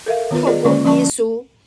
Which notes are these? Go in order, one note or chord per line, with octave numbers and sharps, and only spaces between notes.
A4 A#4 E5 F5
D#3 B3 F4 B4
F4 G#4 B4 D5 D#5
D3 G#3 A#3 C#4 D5 C#6
F3 C#4 D5 A5 C#6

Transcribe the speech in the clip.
透过耶稣